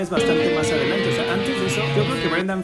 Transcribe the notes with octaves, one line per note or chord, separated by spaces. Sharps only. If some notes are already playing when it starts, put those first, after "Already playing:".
A#3 C#4
D4
A3
F#3
F3
C3
B2
C3
C3
C#3
E3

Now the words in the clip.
es bastante más adelante. O sea, antes de eso, yo creo que Brendan